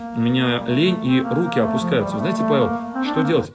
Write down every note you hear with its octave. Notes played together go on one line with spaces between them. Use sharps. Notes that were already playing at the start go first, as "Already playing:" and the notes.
Already playing: A#3
G3
A3
A3
C4
A#3
A#3
A3
F3
G3
G3
A3
A3
A#3
C4
D4
C4
A#3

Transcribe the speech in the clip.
У меня лень и руки опускаются. Вы знаете, Павел, что делать?